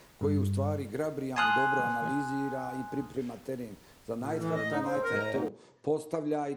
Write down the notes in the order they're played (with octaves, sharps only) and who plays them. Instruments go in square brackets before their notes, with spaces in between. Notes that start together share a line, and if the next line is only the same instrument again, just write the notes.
[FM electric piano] G2
[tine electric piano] G#5 A5 C6 D#6 F6 F#6
[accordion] E3
D#5
D#4
C4
A#4
A#5
G#2